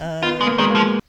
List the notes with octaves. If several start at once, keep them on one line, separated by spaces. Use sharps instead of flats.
B3 F4
G#3 B3
A#3
D#3 G#3
A#3
F3